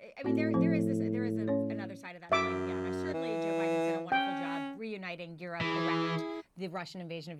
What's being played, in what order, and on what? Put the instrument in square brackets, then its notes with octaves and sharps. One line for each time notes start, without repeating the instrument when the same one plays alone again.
[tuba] A2 [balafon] C4 F#4
[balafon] F3 C4 C5
C#4 E4 C#5
[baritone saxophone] F#2 [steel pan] E5 D6
[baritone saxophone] E3
[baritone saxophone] C#4 [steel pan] G5
[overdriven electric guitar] E3 [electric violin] E4 G#4